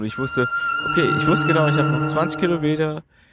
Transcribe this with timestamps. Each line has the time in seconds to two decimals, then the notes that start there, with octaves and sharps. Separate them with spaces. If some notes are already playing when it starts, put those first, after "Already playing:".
0.12 F6
0.76 D3 D#3